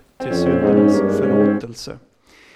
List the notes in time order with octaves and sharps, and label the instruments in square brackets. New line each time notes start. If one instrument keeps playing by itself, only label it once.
[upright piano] C4
[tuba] F2 [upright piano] C#4
[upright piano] C4
C#4
[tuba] G#2 [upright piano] D#4
[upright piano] C#4
[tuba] G2 [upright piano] A#3
[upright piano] G#3
[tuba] G#2 [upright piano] C#4
[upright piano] C4